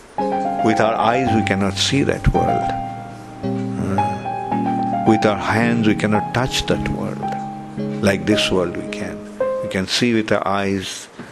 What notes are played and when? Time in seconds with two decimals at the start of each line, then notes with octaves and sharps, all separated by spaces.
0.18 G3 C#4 G#4 C5 G#5
0.32 G5
0.45 F5
0.59 F5
0.72 G5
0.99 G#5
1.14 F5
1.26 G2 G3 C#4 G5
2.35 A#2 G3 C4 D#4 G5
2.48 F5
2.62 G5
3.43 A#2 G3 C4 G4 C#5
3.98 G#5
4.25 G5
4.52 A#2 G3 A#3 C#4 F4 G#5
4.66 G5
4.79 G5
4.93 F5
5.06 G5
5.61 C#3 F3 A#3 D#4 G#4
6.15 G#5
6.69 C#3 G#3 D#4
7.23 G5
7.77 C#3 G#3 D#4 G#4 C#5
8.32 D#5
8.86 G#3 D#4 G#4
9.40 C5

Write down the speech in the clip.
With our eyes, we cannot see that world. Uh, with our hands, we cannot touch that world. Like this world, we can. We can see with our eyes,